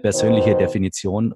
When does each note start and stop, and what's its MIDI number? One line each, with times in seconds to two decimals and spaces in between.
0.14 0.70 47
0.14 0.70 51
0.14 0.70 72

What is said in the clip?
persönliche Definition